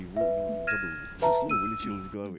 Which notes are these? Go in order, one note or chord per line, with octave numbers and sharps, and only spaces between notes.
B4 E5
F6 G#6 A#6 D#7 E7
B4 E5 A5 A#5
E6 D#7